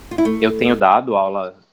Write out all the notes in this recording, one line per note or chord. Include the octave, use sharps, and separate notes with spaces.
F4
E4
A3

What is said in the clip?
eu tenho dado aula